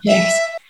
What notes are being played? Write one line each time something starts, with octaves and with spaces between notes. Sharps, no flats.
E5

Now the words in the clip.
gezegd.